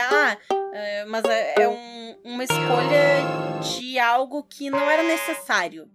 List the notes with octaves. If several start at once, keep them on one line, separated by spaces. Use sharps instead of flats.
G#4
G4
C#5
G#3
A1 D#3 F3 F4 A#4 C#5 E6
G#3 C#5 A#5 C6